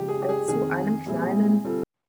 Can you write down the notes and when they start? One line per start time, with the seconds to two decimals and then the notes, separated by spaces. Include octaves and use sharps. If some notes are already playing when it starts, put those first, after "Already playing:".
Already playing: C#3 F3 G#3 G4
0.08 G#4
0.22 G4
0.29 G#4
0.48 F2 C3 D#3 G#4
1.06 A#2 G3 C4 E4 G#4
1.64 D3 G3 C4 F4 A4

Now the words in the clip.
äh, zu einem kleinen